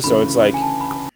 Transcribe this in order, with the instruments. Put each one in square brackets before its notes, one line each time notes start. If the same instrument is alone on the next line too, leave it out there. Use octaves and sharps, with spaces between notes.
[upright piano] D2 C#3 E3 [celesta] B5
[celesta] G#5
A5
B5